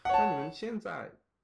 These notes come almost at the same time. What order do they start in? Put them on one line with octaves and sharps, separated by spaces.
F#5 C#5 A5